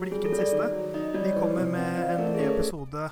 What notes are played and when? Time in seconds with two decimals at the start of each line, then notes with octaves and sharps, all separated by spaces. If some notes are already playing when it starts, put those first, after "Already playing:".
Already playing: F#3
0.12 G3 G#4
0.24 A4
0.32 G3
0.39 D5
0.52 D#3
0.73 F#3
0.94 D#4 D#5
1.04 D#5
1.14 G3 D5
1.25 C#5
1.35 E3 C5
1.46 B4
1.57 C3
1.76 C4 F#5
1.88 F5
1.97 F4 D#5
2.08 D5
2.18 A3 A#4
2.34 G#4
2.39 C#4 A4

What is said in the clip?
blir ikke den siste. Vi kommer med en ny episode